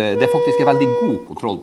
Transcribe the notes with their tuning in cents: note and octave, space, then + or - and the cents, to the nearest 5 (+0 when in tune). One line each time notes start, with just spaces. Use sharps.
B4 -35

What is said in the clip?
uh, det faktisk er veldig god kontroll